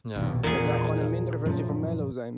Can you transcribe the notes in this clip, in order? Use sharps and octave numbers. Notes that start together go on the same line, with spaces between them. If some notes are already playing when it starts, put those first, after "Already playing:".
A#1 D#2 B2
E2 A#2 G#4
F#2 F3